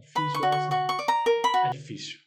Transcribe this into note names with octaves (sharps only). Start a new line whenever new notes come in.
B4 B5
C#6
F#4
C#6
F#4 C#6
C#6
D5
A#5
A#4
B5
F#4